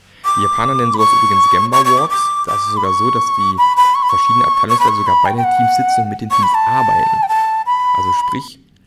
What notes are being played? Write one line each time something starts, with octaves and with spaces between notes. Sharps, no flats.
D6
B5
C#6
C#6
C#6
D6
D6
D6
B5
C#6
B5
B5
C#6
B5
C#6
C#6
B5
C#6
B5
G5
G5
F#5
C#6
B5
A5
G5
A5
B5